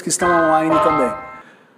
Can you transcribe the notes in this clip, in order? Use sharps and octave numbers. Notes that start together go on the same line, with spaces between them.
C6 D#6 F#6 G6 B6
D#5 G5 A5 C6 D#6 E6
C7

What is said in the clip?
que estão online também.